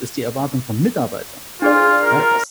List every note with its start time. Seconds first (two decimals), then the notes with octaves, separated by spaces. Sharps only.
1.62 D4 F4 G#4 D5
2.03 A#4